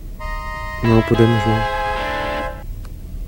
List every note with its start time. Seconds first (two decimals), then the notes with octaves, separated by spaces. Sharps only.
0.20 D#5 A#5 C6
0.85 E4
1.15 G#4 C5 E5 G#5
1.96 A2 D4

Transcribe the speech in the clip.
Não podemos não.